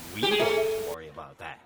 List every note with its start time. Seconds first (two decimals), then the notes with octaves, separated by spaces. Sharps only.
0.23 G4
0.31 G#4
0.39 A3